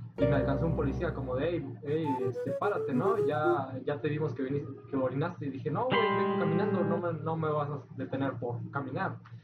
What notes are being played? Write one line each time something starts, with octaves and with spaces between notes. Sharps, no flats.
C2 B2 A#4 D5
A5
G4
B4
C#5
G#4
A4
B3
G4
G#4
F#5
F4
G3 G#3 G4 B5 C6